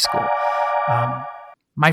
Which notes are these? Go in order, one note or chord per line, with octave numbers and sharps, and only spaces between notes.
D5 F5 F#5 G#5 A#5 D6